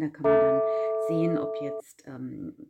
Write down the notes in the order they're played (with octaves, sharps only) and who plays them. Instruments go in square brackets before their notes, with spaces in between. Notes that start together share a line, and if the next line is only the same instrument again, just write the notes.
[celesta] A4 E5 A#5 D6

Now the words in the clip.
Da kann man dann sehen, ob jetzt ähm,